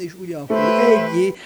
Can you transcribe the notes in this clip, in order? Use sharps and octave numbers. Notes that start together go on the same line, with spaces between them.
A3 G4 B4 C5 E5 B5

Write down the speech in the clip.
és ugyanakkor egyé,